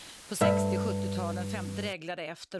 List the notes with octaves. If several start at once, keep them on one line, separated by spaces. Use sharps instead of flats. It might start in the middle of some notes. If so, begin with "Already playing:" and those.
G2 E5